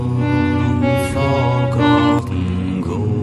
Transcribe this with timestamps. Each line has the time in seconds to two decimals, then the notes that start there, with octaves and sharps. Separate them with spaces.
0.18 D4
0.82 C#4
1.14 C#4
1.79 D4